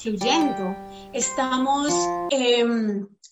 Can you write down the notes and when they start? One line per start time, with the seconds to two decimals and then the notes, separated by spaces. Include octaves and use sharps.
0.21 G3
0.41 G5
1.21 C5
1.88 F3